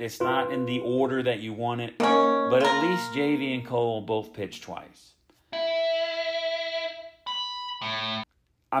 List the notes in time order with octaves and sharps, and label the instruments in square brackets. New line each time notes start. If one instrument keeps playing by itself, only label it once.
[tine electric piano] F4 B4
[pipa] D#3 C#4 [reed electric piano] A#3
[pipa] F4 A#4
[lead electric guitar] E4
B5
A2